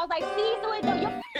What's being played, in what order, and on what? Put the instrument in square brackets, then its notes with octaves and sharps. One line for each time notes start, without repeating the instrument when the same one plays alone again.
[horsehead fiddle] G4 G#4 [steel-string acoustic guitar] C5 D5 F#5
[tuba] F#1 [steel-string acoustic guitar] G3 [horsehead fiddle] A#3 D4 [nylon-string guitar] B3 F5